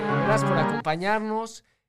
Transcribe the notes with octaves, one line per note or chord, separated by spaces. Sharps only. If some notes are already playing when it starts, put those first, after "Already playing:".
Already playing: G#3
C#3 F#4
C#3 G4
G3 G#4
A#3